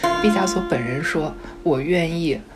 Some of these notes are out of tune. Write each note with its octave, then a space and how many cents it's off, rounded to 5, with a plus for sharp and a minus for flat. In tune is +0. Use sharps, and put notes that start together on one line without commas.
F4 -15